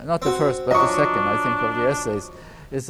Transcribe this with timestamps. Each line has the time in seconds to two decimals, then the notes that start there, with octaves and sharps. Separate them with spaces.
0.22 C4 F#4
0.71 F3 F#3 D4 D#5 C#6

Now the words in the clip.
not the first, but the second, I think, of the essays, is